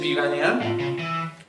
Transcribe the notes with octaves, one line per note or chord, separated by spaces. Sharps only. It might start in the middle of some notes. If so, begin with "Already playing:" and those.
Already playing: F4
A2 F4
C#3
E3